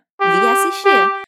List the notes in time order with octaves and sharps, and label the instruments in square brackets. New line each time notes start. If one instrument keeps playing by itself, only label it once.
[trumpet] G4
G4